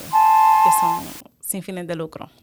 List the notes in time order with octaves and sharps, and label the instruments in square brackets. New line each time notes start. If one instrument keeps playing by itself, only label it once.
[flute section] G#5 A5 C6